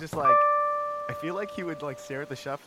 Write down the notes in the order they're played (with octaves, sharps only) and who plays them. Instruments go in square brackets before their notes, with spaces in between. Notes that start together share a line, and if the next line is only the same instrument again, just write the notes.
[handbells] D5 D6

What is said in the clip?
just like, I feel like he would like stare at the chef